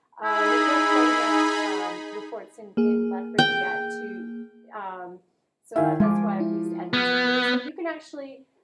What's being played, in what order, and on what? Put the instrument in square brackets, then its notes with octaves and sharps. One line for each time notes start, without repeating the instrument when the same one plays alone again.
[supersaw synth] D#4 G#4 B5 [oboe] E4
[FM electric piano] A#3 G#4
[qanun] G5
[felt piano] D#3 E4 [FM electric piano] E5 F5 G#5
[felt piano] F3 F4 [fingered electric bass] G#3 [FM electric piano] G#5 D6
[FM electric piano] E4
[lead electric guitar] B3 [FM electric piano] F6 G#6